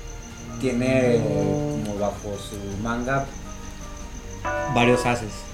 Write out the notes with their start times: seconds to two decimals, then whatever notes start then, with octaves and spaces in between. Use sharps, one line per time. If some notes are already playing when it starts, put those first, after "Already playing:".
0.22 A#2
1.02 D3
4.45 E4 D5 F#5 F#6
4.82 C#5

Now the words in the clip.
tiene como bajo su manga varios haces.